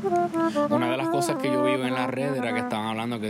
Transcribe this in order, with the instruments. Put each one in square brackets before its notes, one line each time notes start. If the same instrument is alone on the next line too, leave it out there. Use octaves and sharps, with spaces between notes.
[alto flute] G4
F4
E4
D4
D4
E4
E4
F4
E4
C4
D4
B3
C4
B3
C4
B3
B3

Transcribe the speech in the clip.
Una de las cosas que yo vivo en la red era que estaban hablando que